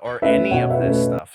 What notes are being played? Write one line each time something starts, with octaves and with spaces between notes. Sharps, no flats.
A3 C#4 E4 B4 E5
B2 C#5 F#5
B4 E5
A3 C#4 E4
B4